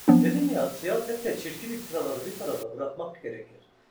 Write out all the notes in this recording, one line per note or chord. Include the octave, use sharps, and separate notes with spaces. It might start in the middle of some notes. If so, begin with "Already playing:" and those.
F3 F#3 B3 C4 D4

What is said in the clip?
dedim ya siyasette çirkin iftiraları bir tarafa bırakmak gerekir.